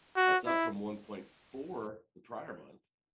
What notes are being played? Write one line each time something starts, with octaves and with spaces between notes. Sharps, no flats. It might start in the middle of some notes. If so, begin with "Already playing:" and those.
F#4
E4